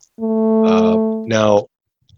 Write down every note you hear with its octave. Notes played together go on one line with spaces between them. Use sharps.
A3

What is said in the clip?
Uh, now,